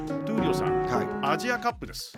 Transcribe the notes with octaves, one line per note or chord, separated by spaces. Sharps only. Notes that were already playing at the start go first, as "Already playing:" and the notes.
Already playing: D#3
C#4
F#3
F#4
G#3
F#4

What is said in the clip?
トゥーリオさん、はい、アジアカップです。